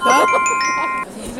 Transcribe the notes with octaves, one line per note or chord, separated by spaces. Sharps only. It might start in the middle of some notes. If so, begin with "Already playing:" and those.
Already playing: C6 F6
C7
D7
D#7
A#6
C7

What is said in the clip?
Tak? Że